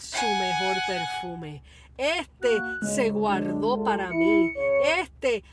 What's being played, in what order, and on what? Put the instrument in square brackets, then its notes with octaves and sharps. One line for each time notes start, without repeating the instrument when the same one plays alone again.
[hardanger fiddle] F#5 G#5
[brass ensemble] A#3 F#4 [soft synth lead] F#6
[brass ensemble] D2 G#2 C#3 [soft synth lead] G#3
[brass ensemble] F#2 D3 D4
F#3 F4 A4
[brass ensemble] E4 [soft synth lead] C#7
[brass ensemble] C#3 C#5